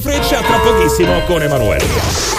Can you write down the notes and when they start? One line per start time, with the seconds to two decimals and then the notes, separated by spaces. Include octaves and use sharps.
0.14 F3 G3 A#4
0.42 A2 E4 C#5 A#5
1.03 D#4 C5